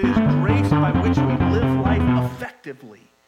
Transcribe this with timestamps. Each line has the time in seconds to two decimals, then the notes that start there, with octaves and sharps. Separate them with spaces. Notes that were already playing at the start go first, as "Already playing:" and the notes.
0.03 G2 B3
0.16 A3
0.26 D3 B3
0.48 G2 D4
0.71 D3 D4
0.88 B3
0.94 F2 C4
1.06 C4
1.16 C3 D4
1.30 B3
1.40 F2 C4
1.62 C3 C4
1.85 E2 B3
2.00 B3
2.07 B2